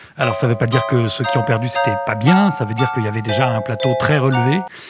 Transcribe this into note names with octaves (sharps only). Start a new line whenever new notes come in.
C#5 E5 G5 C6 D#6
C#5 E5 G5 C6 D#6
C#5 F5 A#5 D#6 G6
C#5 F5 A#5 D#6 G6
F#5 A5 D6 F6
F#5 A5 D6 F6
C5 E5 G#5
C5 E5 G#5
F#5 A#5 D6 F#6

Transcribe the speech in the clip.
Alors, ça ne veut pas dire que ceux qui ont perdu, c'était pas bien. Ça veut dire qu'il y avait déjà un plateau très relevé.